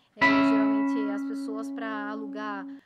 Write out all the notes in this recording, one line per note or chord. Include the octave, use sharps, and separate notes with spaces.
C#4 E5 B5